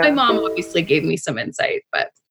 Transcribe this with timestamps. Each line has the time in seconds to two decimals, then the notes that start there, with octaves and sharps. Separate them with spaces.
0.29 E4 G4 A4 D#5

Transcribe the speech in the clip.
my mom obviously gave me some insight, but